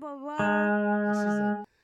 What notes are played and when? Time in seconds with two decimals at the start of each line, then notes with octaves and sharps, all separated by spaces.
0.39 G#3